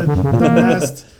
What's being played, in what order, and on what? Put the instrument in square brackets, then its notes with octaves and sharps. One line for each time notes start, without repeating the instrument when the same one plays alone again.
[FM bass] D3
F#2
C#3
A#2
A#3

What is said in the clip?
The, the masked,